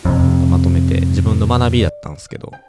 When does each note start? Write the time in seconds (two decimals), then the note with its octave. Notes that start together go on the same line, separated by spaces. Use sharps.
0.05 F2 C3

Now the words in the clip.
っぱまとめて自分の学びだったんですけど、